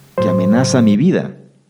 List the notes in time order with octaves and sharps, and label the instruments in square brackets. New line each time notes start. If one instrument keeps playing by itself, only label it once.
[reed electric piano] A2 F#3 C5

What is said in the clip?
que amenaza mi vida?